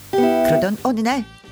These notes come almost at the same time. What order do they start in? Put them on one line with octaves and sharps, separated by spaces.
G4 B3 E4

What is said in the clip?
그러던 어느 날